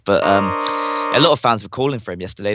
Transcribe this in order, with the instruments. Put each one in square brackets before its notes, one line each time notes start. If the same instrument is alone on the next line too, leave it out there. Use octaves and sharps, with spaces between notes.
[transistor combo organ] D4 A#4 C5 C#5 D#5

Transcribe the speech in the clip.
But um, a lot of fans were calling for him yesterday.